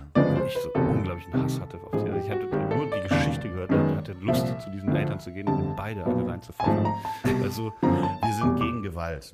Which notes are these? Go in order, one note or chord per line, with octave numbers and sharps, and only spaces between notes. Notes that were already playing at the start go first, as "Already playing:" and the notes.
D2 C#3 F3 G#3 B3 D5
C5
B4
F#1 E2 C3 D#3 F#3 A4
C2 C3 D#3
A1 G#2 F3 G#4
G4
F#4
G#1 G#2 D#3 G4
A4
D5
E1 D#2 C#3 D5
F#2 D#3 G#3 B3
C2 A#2 F3 E5
D2 D3 F3
G1 F2 D3 G3 A5
B1 A#2 F#3 B3
G#5
G#1 G#2 F3 A3 A5
A#5
A5
C2 B2 G3
G1 F#2 D3 F3 A#5
A5
G#5
F1 E2 B2 G3 D6
D6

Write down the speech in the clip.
Wo ich so unglaublichen Hass hatte auf die, also ich hatte nur die Geschichte gehört und hatte Lust, zu diesen Eltern zu gehen und den beide eine reinzupfeifern. Weil so, Wir sind gegen Gewalt.